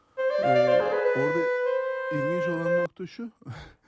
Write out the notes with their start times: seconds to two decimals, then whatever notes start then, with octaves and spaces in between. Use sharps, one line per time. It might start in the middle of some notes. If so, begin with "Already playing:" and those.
0.18 C5
0.31 D5
0.43 F5
0.55 D5
0.68 C5
0.80 G#4
0.93 B4
1.05 B4
1.66 C5
2.65 C5